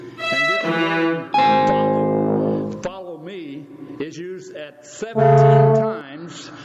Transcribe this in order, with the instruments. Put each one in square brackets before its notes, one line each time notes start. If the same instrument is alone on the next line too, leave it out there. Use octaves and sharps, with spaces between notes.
[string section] E5
E3
[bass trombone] G#1 [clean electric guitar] C5 G#5
[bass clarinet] C#3 [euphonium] A3